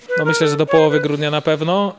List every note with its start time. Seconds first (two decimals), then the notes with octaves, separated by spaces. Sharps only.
0.09 B4
0.25 A#4
0.41 A4
0.68 C#5
0.78 C5
0.89 B4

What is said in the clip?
No myślę, że do połowy grudnia na pewno.